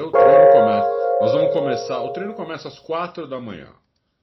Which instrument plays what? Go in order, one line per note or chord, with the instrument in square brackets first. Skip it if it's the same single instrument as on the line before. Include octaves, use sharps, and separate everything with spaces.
[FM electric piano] G#4 A#4 C5 C#5 F5